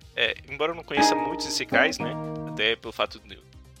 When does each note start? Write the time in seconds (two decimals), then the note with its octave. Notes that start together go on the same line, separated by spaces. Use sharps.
0.97 D4 D#4 G#4 A#4 G#5
1.72 C4 C#5 G5
2.00 D#3 A#3